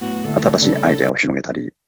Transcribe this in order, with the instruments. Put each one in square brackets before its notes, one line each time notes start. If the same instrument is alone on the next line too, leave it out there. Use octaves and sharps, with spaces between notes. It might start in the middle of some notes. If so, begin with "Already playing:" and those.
Already playing: [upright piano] A2 F#3 B3 [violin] F#4
[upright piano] D3 A3 E4 [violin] A4
[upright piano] C#3 G3 D4 [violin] A4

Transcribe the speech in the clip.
新しいアイデアを広げたり、